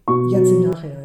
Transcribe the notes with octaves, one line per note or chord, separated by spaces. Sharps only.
B2 C#6
F#3